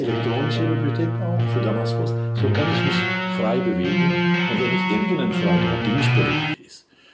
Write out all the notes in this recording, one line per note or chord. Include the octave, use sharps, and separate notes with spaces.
A#2
A#2
A#2
G#2
A#2
F3
F#3
F3
F3
F#3
F#3
F3
A#2
A#2
B2
D3
D#3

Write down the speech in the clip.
elektronische Ja. Bibliothek auch für Damaskus. So kann ich mich frei bewegen. Und wenn ich irgendeine Frage habe, die nicht politisch ist,